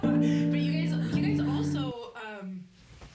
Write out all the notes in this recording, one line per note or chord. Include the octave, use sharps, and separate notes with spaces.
A1 A#3 D4
F#2 D3